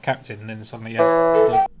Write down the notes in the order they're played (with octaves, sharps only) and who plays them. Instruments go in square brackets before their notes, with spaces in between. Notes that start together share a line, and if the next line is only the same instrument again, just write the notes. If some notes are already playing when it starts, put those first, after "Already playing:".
[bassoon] E3 [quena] C#5
[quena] A4
G5